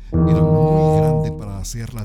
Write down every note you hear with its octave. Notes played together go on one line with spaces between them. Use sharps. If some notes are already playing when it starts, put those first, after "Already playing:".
E2 D#3